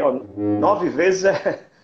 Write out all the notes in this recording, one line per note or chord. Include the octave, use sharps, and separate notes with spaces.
G#2
G2
G#2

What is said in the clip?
Ó, nove vezes é,